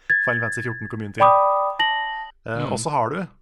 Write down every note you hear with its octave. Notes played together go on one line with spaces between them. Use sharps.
G#6 A6
D5 G5 B5 D6 D#6
A5 A#6 F#7